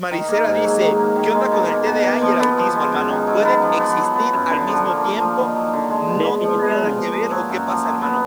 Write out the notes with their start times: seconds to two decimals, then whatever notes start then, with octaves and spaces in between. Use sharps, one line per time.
0.11 D#3
0.28 A#3
0.46 G#2
0.64 F#3
0.81 D#3
0.99 A#3
1.16 D#3
1.34 G#3
1.52 B2
1.69 A#3
1.86 B2
2.04 A#3
2.21 F3
2.39 B3
2.57 F3
2.75 G#3
2.92 F#2
3.10 D#3
3.27 F#3
3.45 B3
3.62 F3
3.80 B3
3.97 F#3
4.15 B3
4.33 F#2
4.50 D3
4.68 F3
4.85 A#3
5.03 D3
5.21 F3
5.38 D#3
5.55 F#3
5.73 D3
5.90 G#3
6.08 B2
6.26 G#3
6.44 F3
6.61 B3
6.78 A#2
6.96 F3
7.13 A#2
7.31 F#3
7.49 F#2
7.66 F3
7.84 F#3
8.02 B3